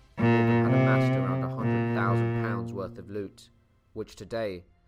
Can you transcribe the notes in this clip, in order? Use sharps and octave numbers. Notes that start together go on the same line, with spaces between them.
A#2
C3
A#2
A#2